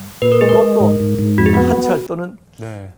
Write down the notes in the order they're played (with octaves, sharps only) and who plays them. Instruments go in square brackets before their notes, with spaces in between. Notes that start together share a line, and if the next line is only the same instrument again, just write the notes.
[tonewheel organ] A#2 [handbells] B4
[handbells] A#4
[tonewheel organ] G#3 [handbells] G#4
[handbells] A#4
[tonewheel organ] G#3
G#2
G#2
G#2
[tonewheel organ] F2 [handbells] F#4
[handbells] G#4
[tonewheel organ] B3 [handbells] F#4